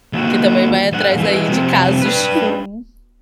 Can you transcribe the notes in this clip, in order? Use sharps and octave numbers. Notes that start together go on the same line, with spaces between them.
D#2 F#4
G2 F#5
E3 G#3
F2 C3
D4 B4